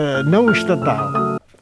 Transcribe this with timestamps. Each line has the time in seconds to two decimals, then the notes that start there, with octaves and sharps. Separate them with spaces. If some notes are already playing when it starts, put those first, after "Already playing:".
0.15 A2 F6
0.48 F3 A3 F6
0.81 C#3 E6
0.98 D#6
1.14 F#3 A3 D#6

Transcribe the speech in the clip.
não estatal